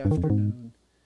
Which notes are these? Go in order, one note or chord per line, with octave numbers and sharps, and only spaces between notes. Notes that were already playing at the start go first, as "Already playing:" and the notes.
G2
D#3
F2
D#3
G#2